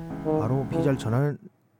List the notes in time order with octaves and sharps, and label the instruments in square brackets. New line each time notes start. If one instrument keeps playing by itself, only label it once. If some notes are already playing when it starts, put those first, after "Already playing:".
Already playing: [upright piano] E3
C#2
[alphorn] D#3
[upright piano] C#2
[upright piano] C#2 [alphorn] E3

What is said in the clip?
바로 피의자를 전환을